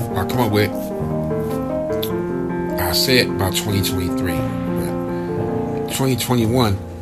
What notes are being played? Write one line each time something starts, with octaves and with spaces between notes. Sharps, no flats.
G3
C4
C4
D#4
G3
D#4
A2
C4
D#4
A2
F3
C3
F3
D#4
F3
C3
F3
F3
C3
C3
C4
C4
C4
F3
C4
F3
D3
F2
D3